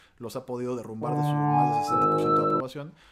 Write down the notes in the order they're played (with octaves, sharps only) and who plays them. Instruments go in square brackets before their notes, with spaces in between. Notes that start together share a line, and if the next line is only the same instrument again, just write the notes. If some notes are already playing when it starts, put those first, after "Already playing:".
[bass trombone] D3
[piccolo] G#5
[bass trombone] G#1 [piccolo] E6